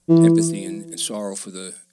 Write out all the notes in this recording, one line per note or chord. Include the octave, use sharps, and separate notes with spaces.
E3